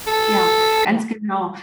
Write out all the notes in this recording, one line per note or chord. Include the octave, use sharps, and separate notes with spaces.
A4